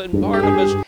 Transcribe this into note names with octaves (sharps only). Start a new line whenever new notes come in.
G2
G4
G2 G#4